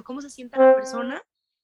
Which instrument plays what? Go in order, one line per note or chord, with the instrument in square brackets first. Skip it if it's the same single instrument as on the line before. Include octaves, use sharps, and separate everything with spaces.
[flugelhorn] C4